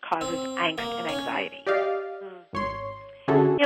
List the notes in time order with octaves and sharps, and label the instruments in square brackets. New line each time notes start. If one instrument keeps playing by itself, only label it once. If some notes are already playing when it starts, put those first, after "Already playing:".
[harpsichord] C4
A#3
C#4
[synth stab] G4 D5 D#5 F5
G#1 C#5 C6
D3 C#4 E4 F#4 G#4 A4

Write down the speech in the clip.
causes angst and anxiety. You